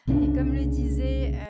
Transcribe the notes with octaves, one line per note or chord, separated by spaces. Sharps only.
C2 A#2 C#3 D4